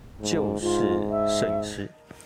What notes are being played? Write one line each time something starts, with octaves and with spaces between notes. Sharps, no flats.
G#2
G#2 F4
E5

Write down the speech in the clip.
就是摄影师。